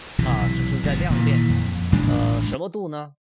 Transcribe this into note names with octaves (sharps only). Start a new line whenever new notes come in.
B1 C3 E3
G1 A#2 D3 F3
A#2 D#3 E3
F2
A1 A2 G#3 D4